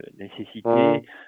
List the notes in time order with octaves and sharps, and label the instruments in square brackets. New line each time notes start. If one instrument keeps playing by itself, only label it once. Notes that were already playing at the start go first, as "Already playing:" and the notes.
[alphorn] A#2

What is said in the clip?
nécessité,